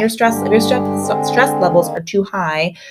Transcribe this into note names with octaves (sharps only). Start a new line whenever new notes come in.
G2 D3 G#3 D4 G4
D3 G#3 C4
D#3 A#3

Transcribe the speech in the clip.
your stress if your stress stress levels are too high